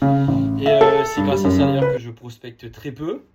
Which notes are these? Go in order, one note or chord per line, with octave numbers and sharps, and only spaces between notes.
C#3
A1
E5
A4
G2
G3
F#2
C#3
B4